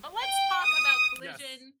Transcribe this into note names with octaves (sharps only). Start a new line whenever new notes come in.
G5
D#6